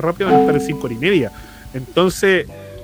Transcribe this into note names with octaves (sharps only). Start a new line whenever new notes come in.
G3 C4 A4 F#5